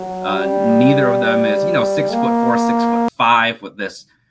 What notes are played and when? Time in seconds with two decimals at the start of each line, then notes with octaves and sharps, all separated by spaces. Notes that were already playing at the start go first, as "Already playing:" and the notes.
Already playing: F#3
0.32 G3
2.11 A#3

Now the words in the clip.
Uh, neither of them is, you know, six foot four, six foot five with this